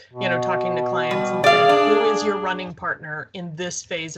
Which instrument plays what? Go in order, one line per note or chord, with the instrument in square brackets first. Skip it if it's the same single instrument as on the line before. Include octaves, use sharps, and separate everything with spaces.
[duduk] B2
[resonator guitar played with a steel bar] G3
[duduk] G#4 [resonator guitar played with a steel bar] D5 F5
[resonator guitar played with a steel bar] D4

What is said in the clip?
you know, talking to clients and saying, "Who is your running partner in this phase